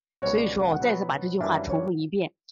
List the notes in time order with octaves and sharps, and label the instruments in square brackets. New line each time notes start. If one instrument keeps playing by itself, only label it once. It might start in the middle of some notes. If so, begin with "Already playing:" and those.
[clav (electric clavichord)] C#2 B2 G3 C#4 F#4 [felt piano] C#5
[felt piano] D5
F#5
F#5
[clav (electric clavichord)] B2 F#3 B3 F#4 B4
[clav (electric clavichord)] F#2 E3 G3 A#3 D4 [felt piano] E5
[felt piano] C#5